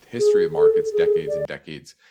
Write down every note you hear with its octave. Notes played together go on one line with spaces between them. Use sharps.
G#4
A4
G#4
D5